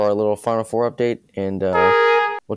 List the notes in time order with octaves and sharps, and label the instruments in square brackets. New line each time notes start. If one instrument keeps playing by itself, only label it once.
[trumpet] G#4 [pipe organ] A#4